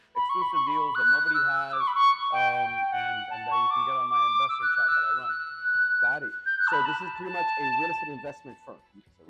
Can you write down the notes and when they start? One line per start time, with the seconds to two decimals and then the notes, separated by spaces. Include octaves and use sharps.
0.15 B5
0.29 C#6
0.42 B5
0.54 C#6
0.67 B5
0.95 F#6
1.34 E6
1.73 D6
1.80 C#6
1.87 B5
1.95 C#6
2.32 G5
2.52 G5
2.91 F#5
3.30 A5
3.51 C#6
3.70 D6
4.09 D6
4.49 E6
4.62 F#6
4.75 F#6
4.88 E6
5.28 F#6
6.46 G6
6.59 F#6
6.67 A5
6.73 B5
6.85 A5
7.24 A5